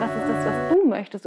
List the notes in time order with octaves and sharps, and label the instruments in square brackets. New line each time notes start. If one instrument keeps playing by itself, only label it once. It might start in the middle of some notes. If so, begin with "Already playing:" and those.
Already playing: [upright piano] D3 C#4 D4 [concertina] F#4 C#5 E5
[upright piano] D3 D4
B3